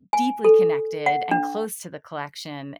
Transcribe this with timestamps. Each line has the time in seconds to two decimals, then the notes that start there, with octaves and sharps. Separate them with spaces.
0.13 G#5
0.45 A4
1.06 F#5
1.31 D4